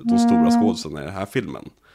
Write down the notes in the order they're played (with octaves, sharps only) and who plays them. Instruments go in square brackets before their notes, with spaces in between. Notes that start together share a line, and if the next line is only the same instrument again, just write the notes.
[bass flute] A#3